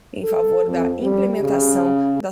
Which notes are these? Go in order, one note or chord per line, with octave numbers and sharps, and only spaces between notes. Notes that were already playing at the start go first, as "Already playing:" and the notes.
A4
F2
G3
C#3